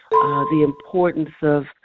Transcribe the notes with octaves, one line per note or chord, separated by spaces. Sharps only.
A4 B5 C6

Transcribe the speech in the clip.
uh, the importance of